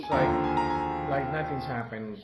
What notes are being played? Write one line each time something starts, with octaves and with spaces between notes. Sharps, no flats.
G#5
D#2 D3 F3 A#5
G#5
A#5
G#5